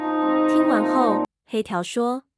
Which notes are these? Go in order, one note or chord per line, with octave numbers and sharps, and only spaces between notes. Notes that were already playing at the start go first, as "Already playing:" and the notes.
Already playing: F3 D#4
G#3 C4
C3
F3 A#3
A#2